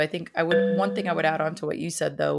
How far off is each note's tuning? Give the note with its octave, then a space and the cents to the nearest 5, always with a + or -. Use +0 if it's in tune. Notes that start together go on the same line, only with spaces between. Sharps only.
G3 +0 B4 +0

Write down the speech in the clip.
I think i would one thing i would add on to what you said though